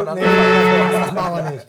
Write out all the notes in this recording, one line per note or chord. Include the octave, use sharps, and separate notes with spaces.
F#3 A4